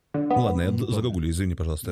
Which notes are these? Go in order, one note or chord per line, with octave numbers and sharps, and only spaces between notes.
D3
B3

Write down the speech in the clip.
Ну ладно, я помню. загогулю, извини, пожалуйста.